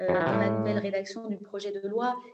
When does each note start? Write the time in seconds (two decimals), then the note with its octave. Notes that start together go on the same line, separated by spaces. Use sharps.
0.08 F2
0.14 F#3
0.20 E3
0.26 C3
0.32 A2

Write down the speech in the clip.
dans la nouvelle rédaction du projet de loi